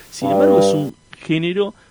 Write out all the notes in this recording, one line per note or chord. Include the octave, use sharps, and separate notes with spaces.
G2